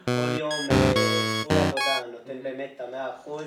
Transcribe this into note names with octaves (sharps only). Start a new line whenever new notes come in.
B2
G#6
D2 G2 C3
A2 C#6 G#6
F#2 D#3
G#5 C#6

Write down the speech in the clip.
כל יום אה, פול עבודה, נותן באמת את המאה אחוז.